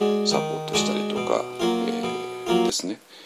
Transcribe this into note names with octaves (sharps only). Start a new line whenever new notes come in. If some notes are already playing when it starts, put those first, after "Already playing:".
Already playing: G#3 D4 F#4
D#3
G#3 D4 F#4
B2
F#3 A#3 F4
B2
F#3 A#3 F4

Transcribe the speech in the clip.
サポートしたりとか、えーですね。